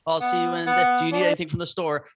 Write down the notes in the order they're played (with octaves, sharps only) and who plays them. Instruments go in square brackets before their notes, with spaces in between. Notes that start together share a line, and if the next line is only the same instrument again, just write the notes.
[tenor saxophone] B3
B3
D4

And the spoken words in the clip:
I'll see you in the do you need anything from the store?